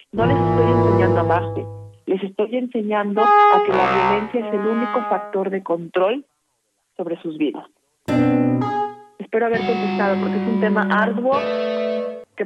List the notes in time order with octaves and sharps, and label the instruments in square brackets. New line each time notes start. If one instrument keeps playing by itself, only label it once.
[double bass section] G#1 E3 [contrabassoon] A#2
[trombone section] G#4
C2
G#3
[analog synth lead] B2 [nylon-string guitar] C4 D4
[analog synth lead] G#4
[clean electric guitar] F#3 [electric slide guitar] G3 F#5
[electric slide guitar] A3 [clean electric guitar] B4 D5 D#5